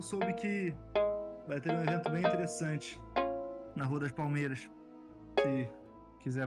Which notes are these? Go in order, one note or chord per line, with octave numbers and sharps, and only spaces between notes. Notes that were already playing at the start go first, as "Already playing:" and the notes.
A#3
G#3
A#3
A#3
A#3
A#3 D#4
C#4 F4
G#4 C#5